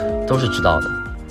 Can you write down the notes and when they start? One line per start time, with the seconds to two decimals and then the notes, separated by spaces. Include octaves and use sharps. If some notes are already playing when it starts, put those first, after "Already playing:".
Already playing: A3 D4 F4 G#4 E5
0.32 B3 D4 F4 D6
0.47 F6
0.63 F6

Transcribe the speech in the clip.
都是知道的。